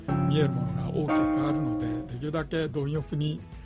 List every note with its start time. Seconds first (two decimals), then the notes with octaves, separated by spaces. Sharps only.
0.08 G2 C#3 F3 C#5 G5 E6
1.08 D#4 C5 C#5 F5 G5 C#6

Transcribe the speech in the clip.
見えるものが大きく変わるのでできるだけ貪欲に